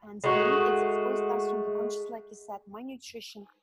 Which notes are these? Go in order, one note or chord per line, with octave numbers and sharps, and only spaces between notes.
G#3 A3 D#4 F#4